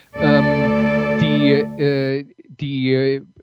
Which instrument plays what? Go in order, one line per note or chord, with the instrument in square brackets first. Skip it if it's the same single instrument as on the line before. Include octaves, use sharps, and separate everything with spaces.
[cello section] D2 A4 D5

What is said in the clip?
ähm, die, äh, die